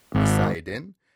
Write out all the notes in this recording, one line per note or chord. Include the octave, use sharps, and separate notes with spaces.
G#1